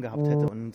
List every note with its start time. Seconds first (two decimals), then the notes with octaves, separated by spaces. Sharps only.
0.15 D3